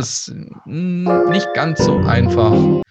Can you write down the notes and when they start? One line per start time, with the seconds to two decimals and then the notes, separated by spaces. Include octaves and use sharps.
1.06 F4 G#4 C5 D5 F5
1.31 A6
1.79 B2 D3 F3 G3 A#4 B4
1.97 F#2
2.26 F4
2.51 D#3 G3 C4 F4